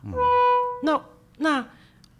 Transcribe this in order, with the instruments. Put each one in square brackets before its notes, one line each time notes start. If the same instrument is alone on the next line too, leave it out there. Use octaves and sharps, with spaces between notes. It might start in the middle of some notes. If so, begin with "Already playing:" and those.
[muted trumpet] B4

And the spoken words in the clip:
嗯，那那